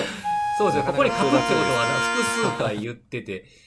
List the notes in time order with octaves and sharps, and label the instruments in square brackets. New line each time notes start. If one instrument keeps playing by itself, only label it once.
[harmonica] G#5
A#3 F4